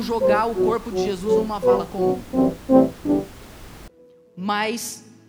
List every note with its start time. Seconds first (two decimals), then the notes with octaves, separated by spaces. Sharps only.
0.22 A2 G3 C5
0.56 E2 B2 F#3 F#4
0.92 B2 F#3 F#4
1.28 E2 C3 F#3 A4
1.63 B2 G3 B4
1.98 B2 F#3 F#4
2.34 F#2 E3 G3 C4
2.69 A2 E3 G3 C4
3.05 E2 D3 G3 D4